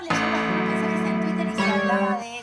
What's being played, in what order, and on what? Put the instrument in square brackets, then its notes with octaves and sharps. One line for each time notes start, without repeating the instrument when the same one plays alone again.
[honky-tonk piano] A1 [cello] A3 E4
[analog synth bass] F#3
[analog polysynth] G3 C#5 [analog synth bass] G#3